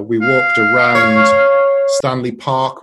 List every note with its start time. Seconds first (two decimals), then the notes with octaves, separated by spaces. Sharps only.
0.22 F5
0.95 C#5